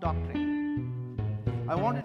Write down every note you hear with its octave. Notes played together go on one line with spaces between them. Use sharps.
E2
D4
B2
G#2
A#2
C#3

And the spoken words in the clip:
doctrine. I want you